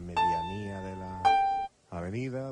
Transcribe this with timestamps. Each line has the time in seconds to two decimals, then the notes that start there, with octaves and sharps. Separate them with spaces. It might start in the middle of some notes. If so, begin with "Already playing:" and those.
0.17 A5
1.25 G5